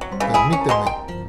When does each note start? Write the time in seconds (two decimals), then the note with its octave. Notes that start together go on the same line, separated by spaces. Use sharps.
0.01 F#3
0.20 C#3 E3
0.34 E4 G#4
0.53 C#4
0.69 B2 G#3 C6
0.86 G5